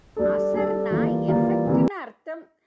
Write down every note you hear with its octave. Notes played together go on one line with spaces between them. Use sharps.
G3 D4 A4
G3 D4 A4
E3 G3 A#3 F4
E3 G3 A#3 F4
C3 E3 G3 A#3